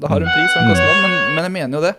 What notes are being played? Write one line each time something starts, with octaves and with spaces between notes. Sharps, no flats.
F#5
C#5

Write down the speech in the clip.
Det har en Mm. pris og en Mm. kostnad, men, men jeg mener jo det.